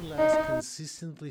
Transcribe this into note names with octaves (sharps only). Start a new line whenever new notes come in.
D#4